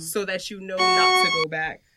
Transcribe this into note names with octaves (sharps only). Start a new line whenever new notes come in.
F#4 C#6